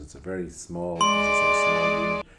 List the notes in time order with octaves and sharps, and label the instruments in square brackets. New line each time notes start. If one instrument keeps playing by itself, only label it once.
[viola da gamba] G#3 D5 [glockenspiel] C6